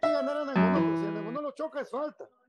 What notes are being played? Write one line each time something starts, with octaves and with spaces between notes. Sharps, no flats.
E5
F#2
E3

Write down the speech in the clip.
que ganar a Nangonó, pero si a Nangonó lo choca es falta.